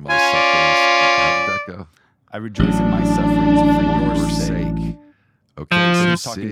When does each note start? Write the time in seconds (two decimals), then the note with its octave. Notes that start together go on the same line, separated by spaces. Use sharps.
0.09 C#4 F4 G#5
0.35 D5
2.59 A1 F#3 D4
5.72 F3